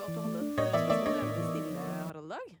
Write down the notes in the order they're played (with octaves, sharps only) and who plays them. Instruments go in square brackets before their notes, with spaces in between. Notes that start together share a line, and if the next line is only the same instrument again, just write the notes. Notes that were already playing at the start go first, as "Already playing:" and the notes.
Already playing: [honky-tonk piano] D5
[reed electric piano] E3
A3
D4
[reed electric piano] A2 [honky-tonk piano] C#5 D#5
[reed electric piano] E3 [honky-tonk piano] D5 E5
[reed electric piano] A3 [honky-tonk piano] D5 E5
[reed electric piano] D4 [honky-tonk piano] C#5 D#5
[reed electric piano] A2
E3
D#4
F3
F3